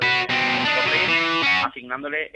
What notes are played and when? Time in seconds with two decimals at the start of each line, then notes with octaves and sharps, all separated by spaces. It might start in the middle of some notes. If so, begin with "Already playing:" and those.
0.02 F#4 B4
0.30 B2 C4
0.65 D4 D#4
0.85 F#3 D#5
1.08 E3
1.43 C#4 F#4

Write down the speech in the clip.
de, League of Legends, asignándole